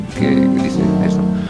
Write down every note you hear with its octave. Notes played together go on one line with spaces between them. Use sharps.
A#2 G3 C4
F#2 D#3 F#3 A3